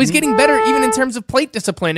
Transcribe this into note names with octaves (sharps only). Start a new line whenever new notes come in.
A4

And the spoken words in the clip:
he's getting better even in terms of plate discipline.